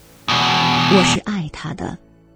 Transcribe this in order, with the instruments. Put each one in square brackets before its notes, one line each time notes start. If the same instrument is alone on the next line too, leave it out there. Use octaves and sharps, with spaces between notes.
[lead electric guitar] E2 B2